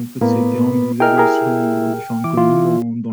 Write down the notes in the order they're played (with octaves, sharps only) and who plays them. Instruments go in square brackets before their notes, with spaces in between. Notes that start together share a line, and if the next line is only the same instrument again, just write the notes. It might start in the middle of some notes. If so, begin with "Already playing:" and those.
[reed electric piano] A2 A#3 [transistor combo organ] B3
[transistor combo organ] E4 [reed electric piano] G#4 A#4 D#5 [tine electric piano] G5 F6
[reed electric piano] G4 G#4 A#4
[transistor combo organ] E3 [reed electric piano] D6
[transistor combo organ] E3 [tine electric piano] F4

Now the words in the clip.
En fait, c'est les terrains que vous avez aussi dans, dans différentes communes, dans, dans